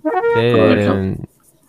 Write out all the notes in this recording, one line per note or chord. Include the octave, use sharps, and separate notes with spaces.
D#4
A#4
F#4
A#4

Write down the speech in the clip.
Det, är,